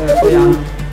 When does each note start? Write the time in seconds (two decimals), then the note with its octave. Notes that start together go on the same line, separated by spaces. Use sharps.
0.08 D5
0.16 F5
0.23 G#4
0.31 F4